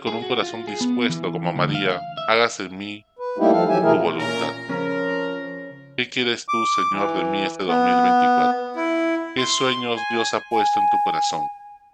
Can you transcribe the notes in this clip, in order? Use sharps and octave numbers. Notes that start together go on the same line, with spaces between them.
G#4
F#4
F4
G#4
B3
E3
D2
F5
E5
B4
G3 A3 A#3 D#4 E4 G4
F3 A4 F5
E3 F#3 G4 E5 G#5
B2 E3 A3 E4 G#4 A#4
A#2 C#4 A#4
C#3 F3 C#4 A#4
D6
E3
B3
E4
C6
G#5
G#5